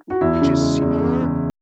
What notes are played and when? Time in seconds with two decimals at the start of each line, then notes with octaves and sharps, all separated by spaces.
0.10 F#4
0.21 E2 E4
0.42 C#3
0.62 G#3
0.82 E2
1.02 E2
1.22 C#3